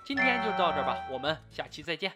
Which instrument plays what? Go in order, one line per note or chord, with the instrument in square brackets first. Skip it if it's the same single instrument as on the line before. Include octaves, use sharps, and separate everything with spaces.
[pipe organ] F#3 E5 [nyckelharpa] G5 [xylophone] A6 C7 D7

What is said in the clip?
今天就到这吧，我们下期再见。